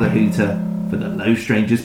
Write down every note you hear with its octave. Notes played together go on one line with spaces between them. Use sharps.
F3 G#3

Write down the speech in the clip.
the hooter for the Loathed Strangers